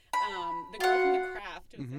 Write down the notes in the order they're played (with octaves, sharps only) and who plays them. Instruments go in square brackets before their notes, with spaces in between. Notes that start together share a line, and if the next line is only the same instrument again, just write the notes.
[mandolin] B5
[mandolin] F4 F#5 [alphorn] F#4